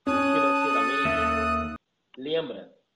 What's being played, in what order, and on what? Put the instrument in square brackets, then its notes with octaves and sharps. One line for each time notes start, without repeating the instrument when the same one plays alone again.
[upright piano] C#4 [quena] A5 [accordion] D#6 F#6
[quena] A4
[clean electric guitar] D#2 A#3 E5